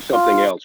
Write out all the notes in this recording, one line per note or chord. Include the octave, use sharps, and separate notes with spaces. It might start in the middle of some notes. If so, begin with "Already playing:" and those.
F4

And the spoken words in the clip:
something else